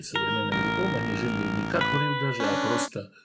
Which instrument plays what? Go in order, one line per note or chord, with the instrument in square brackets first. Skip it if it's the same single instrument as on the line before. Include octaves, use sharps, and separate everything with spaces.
[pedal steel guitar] A#4
[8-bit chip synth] A1 [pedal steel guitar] A#4
[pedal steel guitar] B4
[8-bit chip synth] C#4 D4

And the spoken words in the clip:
современным языком, они жили не как в раю даже, а просто